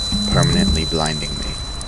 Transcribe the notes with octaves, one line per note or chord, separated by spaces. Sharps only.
G#3
C#3
D1 G3
D2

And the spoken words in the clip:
permanently blinding me.